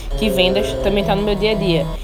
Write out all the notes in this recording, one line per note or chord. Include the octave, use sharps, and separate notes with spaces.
C#3
C3
G#2
A2
C3
C#3
E3
D#3
D#3
E3
E3
D#3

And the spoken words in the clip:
Que vendas também tá no meu dia a dia.